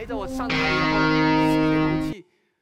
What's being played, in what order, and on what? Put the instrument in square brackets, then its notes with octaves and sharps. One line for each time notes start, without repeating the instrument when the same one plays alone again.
[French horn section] C4
[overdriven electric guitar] D#3